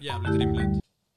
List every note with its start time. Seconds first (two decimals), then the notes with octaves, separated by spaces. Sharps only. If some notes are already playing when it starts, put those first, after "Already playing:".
0.10 F#2
0.25 D3 A3 E4 G4
0.41 D2
0.57 D3 G3